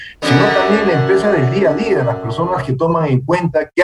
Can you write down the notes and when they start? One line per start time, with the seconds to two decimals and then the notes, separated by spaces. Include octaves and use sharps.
0.22 F#2 D3 B3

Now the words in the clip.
sino también la empresa del día a día, las personas que toman en cuenta qué